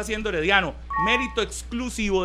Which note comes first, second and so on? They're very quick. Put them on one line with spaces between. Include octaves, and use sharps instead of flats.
C#6 A#6 A5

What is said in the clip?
haciendo Herediano. Mérito exclusivo